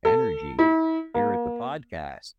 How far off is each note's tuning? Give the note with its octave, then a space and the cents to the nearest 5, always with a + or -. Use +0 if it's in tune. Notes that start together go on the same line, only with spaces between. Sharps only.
A4 +25
E4 -40
A#3 +35